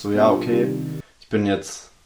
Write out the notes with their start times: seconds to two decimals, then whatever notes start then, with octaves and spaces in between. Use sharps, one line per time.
0.15 C2 B2 G3 D4 F4
0.50 C2 C3 D#3 G3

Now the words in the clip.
so, ja, okay, ich bin jetzt